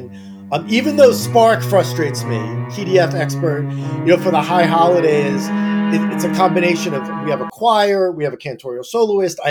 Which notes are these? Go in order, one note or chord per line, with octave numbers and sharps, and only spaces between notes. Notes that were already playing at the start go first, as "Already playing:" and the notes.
Already playing: G2
G#2
B2
B2
A#2
B2
C#3
B2 D#3
D#3 G3
D#3 G3
C#3 E3
D#3 G3
E3 G#3
D#3 G3
E3 G#3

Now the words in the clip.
And um, even though Spark frustrates me, PDF Expert, you know, for the high holidays, it, it's a combination of we have a choir, we have a cantorial soloist, I